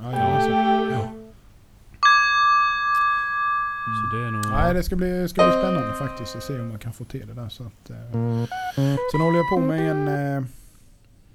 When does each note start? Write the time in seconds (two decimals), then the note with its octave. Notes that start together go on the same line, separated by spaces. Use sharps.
0.14 A3 G4 G5
2.03 D6 G#6
5.39 C4 D#5
8.14 A#2
8.52 F#5
8.77 C#3
8.97 B4
9.14 B5
9.57 C4
9.78 G4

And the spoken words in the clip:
Jajamensan. Ja. Så det är nog... Nej, det ska bli, ska bli spännande faktiskt att se om man kan få till det där. Så att, eh. Sen håller jag på med en... Eh,